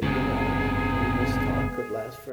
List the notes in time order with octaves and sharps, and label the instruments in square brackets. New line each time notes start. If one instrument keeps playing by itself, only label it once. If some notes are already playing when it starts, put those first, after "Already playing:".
[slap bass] F#1 C#2 [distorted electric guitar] G#2 C3 [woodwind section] B3 [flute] G#4